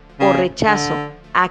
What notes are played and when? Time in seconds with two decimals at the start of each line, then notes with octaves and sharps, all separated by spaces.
0.20 C#3
0.65 D3